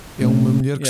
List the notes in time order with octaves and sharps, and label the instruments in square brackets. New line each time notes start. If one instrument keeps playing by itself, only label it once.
[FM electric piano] A#2 A3 C#4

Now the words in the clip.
É uma mulher que yeah.